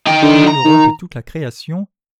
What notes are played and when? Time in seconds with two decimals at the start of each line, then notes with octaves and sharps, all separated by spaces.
0.07 D#4 G5
0.23 D3
0.47 A#5
0.65 D#3